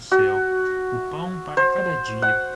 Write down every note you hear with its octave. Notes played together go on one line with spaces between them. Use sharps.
F#4
C5
F#5